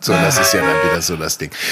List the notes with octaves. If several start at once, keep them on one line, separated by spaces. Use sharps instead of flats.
C#4 E5 G#5
G4 C#5 E5
D#5
C#4 A#4 C#5